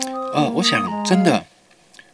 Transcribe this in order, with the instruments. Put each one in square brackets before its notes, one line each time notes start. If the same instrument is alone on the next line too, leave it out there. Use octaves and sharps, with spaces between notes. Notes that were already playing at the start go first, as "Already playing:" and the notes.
Already playing: [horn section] C4
[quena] D#6
[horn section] A#3
[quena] D#6
[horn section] G#3 [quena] A#5
[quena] F5